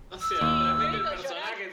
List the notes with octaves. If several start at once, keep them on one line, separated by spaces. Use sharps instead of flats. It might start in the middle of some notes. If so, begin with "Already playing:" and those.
E6
D#2